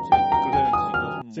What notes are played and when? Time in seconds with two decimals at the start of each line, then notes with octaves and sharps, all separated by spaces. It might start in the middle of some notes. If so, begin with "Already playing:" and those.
Already playing: A#5
0.12 G5
0.32 A#5
0.53 G#5
0.73 D#6
0.94 F6